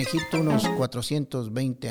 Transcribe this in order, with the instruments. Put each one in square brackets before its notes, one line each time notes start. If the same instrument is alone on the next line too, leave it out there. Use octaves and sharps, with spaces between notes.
[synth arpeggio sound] C5 D#6 B6
A#5 A6 C7
F#3 C5 E5 D7
G#3 A3 E4
F3 C#4 G#4 G#5 A#5 A#6